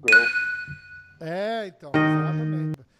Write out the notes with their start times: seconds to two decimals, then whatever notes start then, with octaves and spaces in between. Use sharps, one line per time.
0.08 F#6 D#7
1.94 D#3 D#5